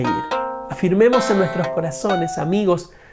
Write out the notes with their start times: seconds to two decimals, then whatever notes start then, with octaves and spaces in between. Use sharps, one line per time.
0.04 D#4 A#4
0.31 A#3 C4
1.13 A3 C4 E5
1.64 C3
2.09 F#5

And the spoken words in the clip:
ir. Afirmemos en nuestros corazones, amigos,